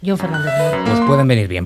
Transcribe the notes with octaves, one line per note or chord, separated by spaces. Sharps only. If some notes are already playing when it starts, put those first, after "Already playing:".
F#2
F#6
E5
B4
F#2
A#3
C6